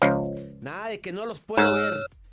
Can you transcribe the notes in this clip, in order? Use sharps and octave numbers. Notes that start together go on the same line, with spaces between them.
C#2 F3
G#2 C#5 E6 F6